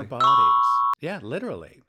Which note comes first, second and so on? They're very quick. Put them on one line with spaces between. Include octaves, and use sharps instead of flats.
E6 C#6 B5